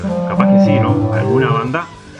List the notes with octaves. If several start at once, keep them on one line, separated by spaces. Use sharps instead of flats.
G3
F3
G3
A2
G2
A2
C3
D3